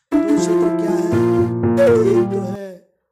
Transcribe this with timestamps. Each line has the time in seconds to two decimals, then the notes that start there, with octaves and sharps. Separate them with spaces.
0.12 D4 E4
0.28 D4
0.37 F3
0.46 F4
0.62 E4
0.88 F3
1.12 A#2 F4
1.39 A#2
1.63 A#2
1.78 C#5
1.87 A#2 A#4
1.96 A4
2.05 G4
2.14 G3 F4
2.31 G4